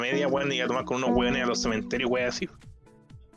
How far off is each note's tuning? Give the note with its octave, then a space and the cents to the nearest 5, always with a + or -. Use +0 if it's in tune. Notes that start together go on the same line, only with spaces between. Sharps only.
F3 +30 D#4 +0
G3 -45 B3 -35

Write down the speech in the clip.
media, weón, iba a tomar con unos weones a los cementerios, weón, así.